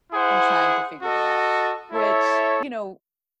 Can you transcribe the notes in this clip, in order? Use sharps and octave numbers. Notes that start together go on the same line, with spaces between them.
E4 G#4 C5 F#5
F#4 A4 D#5
E4 A4 C#5 E5